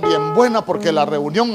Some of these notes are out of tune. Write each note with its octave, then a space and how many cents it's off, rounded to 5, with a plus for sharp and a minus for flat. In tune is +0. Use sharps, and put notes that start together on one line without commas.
G#4 +35
G#3 -5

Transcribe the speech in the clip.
bien buena porque la reunión